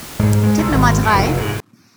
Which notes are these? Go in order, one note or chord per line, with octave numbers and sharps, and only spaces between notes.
G#2
G#3
C2
G#1
F#2
F1
G#2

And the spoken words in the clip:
Tipp Nummer drei: